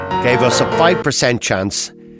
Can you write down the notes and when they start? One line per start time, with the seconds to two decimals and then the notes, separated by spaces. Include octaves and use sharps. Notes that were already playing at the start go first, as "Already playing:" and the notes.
Already playing: F#1
0.11 F#3 A#5
0.31 A#3 A5
0.52 A#1 C5
0.72 A3 A#4